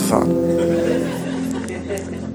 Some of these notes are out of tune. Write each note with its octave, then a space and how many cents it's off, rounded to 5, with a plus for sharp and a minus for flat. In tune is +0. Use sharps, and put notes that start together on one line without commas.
E3 +45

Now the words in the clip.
fahren.